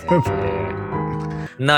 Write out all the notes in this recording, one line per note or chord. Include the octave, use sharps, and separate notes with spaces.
A#5
G#1 G2 G3
D#2 D#3 G#3 B5